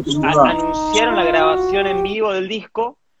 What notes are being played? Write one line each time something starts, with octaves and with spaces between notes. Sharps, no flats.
D#4
F4
F#4
G4